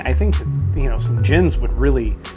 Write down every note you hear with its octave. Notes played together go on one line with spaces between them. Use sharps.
D2
C#3
F#2
D#1
A#2
G2
E2
F1
A1
G1